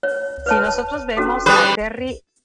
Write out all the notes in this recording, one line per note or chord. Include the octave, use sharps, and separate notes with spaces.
C#5
B4 C#5 A5
C#4 F#4 A4
G3 G4 B4 D#6